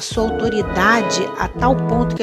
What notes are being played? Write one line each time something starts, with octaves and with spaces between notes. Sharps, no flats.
F2 D3 A#3 F#5
G#1 A2 C#3 E4 B4 D#5
E3 G#3 A3 B3